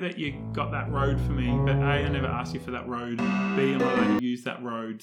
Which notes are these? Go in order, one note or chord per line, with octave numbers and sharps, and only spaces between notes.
A1
B1
C#3
E2
C2
B3
G#2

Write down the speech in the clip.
that you got that road for me, but A, I never asked you for that road. B, I'm not allowed to use that road.